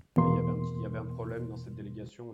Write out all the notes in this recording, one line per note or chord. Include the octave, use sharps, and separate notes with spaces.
E2 B2 A#3 C6